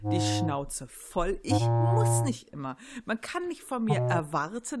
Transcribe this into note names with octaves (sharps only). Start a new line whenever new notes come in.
G#2
G#2
A#2
D3
B2